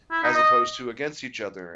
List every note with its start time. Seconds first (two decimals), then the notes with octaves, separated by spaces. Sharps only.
0.12 E4
0.23 D#4
0.35 D#5